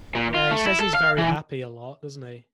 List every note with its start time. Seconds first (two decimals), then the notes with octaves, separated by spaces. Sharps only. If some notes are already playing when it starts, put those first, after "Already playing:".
0.15 A#2
0.34 F4
0.50 A3
0.66 E4
0.80 A4
0.95 F5
1.18 E3